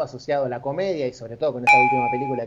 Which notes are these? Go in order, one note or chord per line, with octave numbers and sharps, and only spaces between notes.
G#5 D7